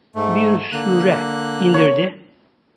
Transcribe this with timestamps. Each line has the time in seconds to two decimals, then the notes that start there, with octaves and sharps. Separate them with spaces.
0.16 G#2 A3
0.72 D3 A#3 F#6
1.74 C#5